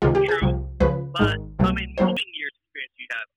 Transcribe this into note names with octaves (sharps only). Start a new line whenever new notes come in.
C#2 C3 D#3 G#3 F4
G4
G#4
C2 C3 F3
C#2 C#3 F3 B4
G#1 G#2 D#3 G#3
C2 B2 F#3 A3
D#3 F#3 A#3 C5